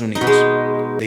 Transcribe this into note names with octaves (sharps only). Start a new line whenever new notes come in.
D#4
B2
G#3